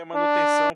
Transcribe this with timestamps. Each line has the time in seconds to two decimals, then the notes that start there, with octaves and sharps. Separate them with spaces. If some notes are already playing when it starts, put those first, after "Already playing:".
0.16 D4